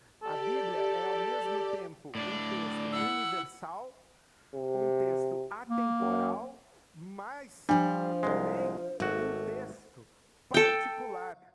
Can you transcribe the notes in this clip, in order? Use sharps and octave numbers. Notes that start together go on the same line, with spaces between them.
G4 A4 D5
A2 D4 D5
E4 F#5 E6
C3
A#3
F#2
F3 G3 D4 F4 C5
C2 G#3
G#1 A3 F#4 A4
A4 G5